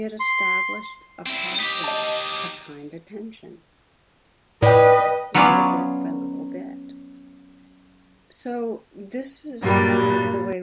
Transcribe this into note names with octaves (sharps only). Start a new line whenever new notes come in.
C6
C4 E4
D#4 G4 B6
D#5 A5
A2 B4 D5 D#5 G5
F#3 B3 C#4 F4 G#4 D5
G2 A#2 F#3 G3